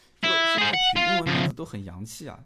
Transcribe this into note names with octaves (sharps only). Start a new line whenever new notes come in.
E4
G#4 C5
F#5
F4
C#3 F3